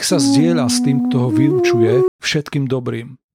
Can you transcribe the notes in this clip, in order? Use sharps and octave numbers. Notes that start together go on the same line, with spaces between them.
D#4
C#4
B3
D#4
F#4
F4
G#4
F#4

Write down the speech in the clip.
sa zdieľa s tým, kto ho vyučuje, všetkým dobrým.